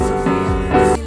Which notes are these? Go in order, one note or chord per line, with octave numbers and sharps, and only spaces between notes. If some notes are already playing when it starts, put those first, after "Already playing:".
Already playing: F#2 D3 G3 B3 F#4
F#2
D3 G3 B3 F#4